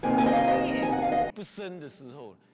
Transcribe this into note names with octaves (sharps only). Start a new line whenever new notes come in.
F2 C3 D#3 A#3 G#5
G#5
D#5
F5
D#5
G#5
F#5
F5
D#5